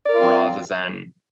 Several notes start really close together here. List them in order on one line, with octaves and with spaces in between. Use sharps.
D5 A#4 F4 C4